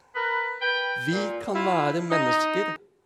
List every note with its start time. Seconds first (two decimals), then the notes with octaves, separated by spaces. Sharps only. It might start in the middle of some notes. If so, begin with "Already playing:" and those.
0.15 A#4 B4
0.61 B4 G5
1.11 A#2
1.53 E4 F4
2.10 D#4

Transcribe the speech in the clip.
Vi kan være mennesker,